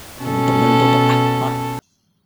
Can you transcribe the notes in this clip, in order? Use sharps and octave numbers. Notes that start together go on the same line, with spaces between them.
B2 C#4 A4